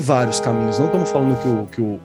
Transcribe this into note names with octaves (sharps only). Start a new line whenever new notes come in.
G#3 G#4 A#4 G5